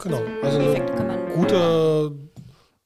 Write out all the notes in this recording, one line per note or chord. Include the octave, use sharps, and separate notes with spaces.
A3
A3
A#2 C#4
A#2 C4
F3 C#4
A#2
F3
F3
A2 C#4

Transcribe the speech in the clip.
Genau. Also, also eine kann man gute,